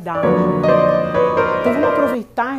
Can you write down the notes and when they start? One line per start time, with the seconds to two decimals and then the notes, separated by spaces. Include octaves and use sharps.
0.15 D5
0.23 F2 D3 F#3 A#3 B4 C#5
0.63 D#5
0.68 C5 D5
1.14 B4 C#5
1.37 A#4 C5
1.66 E5
1.74 D#5
1.83 C5 D5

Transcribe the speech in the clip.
dar. Então vamos aproveitar